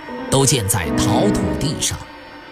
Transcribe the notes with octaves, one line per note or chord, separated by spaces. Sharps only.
B3
C4
B3
A#3
B2 G3 A3 B3 D#4
A3
G#3
F#3
G3
F#3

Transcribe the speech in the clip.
都建在陶土地上，